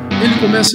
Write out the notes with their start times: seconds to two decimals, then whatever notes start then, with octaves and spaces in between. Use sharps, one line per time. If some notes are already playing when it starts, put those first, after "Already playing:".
Already playing: F#1 B2
0.11 G2 B2
0.25 G#2
0.36 A2 D3